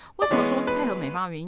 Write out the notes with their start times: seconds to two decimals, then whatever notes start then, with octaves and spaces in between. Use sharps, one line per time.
0.22 D5
0.31 E3 G#3 B3 C#5
0.67 B4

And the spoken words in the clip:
为什么说是配合美方的原因？